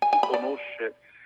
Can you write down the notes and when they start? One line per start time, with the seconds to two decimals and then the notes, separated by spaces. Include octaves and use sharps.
0.02 G#5
0.13 G#5
0.23 B5
0.34 D5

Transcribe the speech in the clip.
Chi conosce